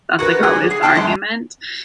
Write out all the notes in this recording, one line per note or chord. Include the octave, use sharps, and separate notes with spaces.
F#4 G#4 A#4 B4
G3 G4 G#4
F#3
G#4
E2 G#2 D#4 G5 A5
F#2 G#3